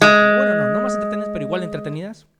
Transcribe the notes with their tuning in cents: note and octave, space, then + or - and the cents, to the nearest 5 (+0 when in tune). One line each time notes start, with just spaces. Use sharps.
G#3 +5